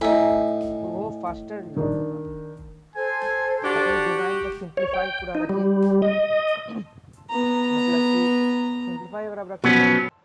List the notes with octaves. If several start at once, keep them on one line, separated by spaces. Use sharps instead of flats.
A2 D#4 E5 G#5 A#5
D#3 D4
A4 C5 G#5
D4 F#4 G4
C#5
G5
D#4
G3
D#5
B3 A#5
B2 F3 F#3 B3 C#4